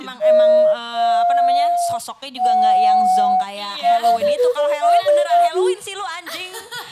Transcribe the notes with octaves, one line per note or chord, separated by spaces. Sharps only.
D#5
F5
F#5
F5
F5
D5
B4
D5
F5
D5
F5
F#4